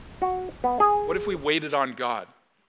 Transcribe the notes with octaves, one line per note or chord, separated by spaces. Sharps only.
F#4
B3
G#4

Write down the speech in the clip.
What if we waited on God?